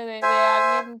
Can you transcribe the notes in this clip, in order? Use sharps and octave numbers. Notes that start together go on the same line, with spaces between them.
C5 E5 G#5